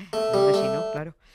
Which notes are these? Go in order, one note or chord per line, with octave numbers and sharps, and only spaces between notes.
A3
G3
A3